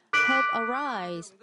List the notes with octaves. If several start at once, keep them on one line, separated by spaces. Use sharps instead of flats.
D6 F#6 B6 D7 F#7